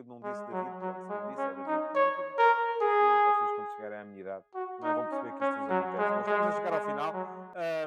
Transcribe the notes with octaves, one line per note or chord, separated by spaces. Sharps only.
G#3
F#3
F#3
G#3
C#4
D#4
C#5
A#4
G#4
F#4
D#4
C#4
C#4
F#3
G#3
G#3
G#3
F#3